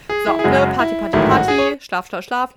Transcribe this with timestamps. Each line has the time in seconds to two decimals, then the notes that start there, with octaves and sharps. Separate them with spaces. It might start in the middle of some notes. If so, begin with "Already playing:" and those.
0.09 G#4
0.27 E4
0.39 G#4
0.44 F#2 C#3 G#3 F#4
0.79 E4
1.13 A1 G#2 D#3 F#3 A3 E4
1.31 F#4
1.48 G#4
1.58 C#5